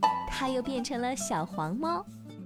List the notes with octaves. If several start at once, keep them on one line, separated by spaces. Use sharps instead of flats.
A5 B5